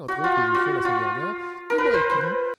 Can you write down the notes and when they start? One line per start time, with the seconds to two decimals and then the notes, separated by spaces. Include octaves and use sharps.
0.08 F#4
0.24 F4
0.55 F#4
0.85 F4
1.70 A#4
1.78 B4
1.94 C5
2.10 B4